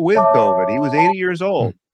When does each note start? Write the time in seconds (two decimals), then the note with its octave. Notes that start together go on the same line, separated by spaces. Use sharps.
0.15 C#5 E5 A5 D6
0.98 A5